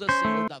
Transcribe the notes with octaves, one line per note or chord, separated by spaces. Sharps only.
C#4 C5
A3